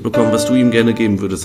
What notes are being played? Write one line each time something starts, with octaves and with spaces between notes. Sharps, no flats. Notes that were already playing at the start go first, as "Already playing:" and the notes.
D4